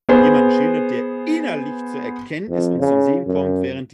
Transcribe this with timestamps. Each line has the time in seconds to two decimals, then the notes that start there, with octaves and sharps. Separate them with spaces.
0.09 B3 G#4 C5
2.49 F2
2.80 C#3
3.26 F#2